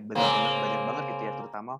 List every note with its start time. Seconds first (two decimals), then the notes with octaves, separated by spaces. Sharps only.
0.15 C#3 A#3 C4